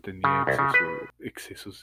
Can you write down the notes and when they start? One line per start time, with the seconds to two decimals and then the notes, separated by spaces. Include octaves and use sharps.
0.24 C#3
0.47 C2
0.59 C#3
0.74 B4